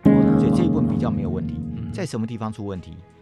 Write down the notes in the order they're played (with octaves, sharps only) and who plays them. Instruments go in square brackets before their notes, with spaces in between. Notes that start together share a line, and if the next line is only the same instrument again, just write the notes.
[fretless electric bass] F1 D#2 G#3 C#4